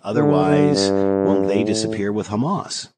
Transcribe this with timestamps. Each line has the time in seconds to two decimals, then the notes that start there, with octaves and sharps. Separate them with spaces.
0.15 D3
0.44 D3
0.74 G2
1.64 A2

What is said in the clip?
Otherwise, won't they disappear with Hamas?